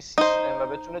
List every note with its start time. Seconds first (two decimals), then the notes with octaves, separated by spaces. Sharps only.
0.18 D#4 C5